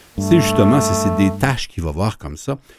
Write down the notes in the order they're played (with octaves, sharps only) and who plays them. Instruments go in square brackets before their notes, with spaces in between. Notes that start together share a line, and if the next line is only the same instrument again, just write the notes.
[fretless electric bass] G2 [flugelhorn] A3